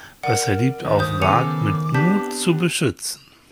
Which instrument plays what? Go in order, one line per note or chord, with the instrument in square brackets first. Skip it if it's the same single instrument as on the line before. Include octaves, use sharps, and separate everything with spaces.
[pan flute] A#4 [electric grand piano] D5 [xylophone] F#5
[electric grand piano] D2 [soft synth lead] D#3
[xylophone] C5 G6 [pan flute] D#6
[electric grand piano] C#3 B3 A4 [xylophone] G#5 C#7 F7 [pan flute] D6
[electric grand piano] B3 C4 D4 [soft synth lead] G4 [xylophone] A5 G6 B6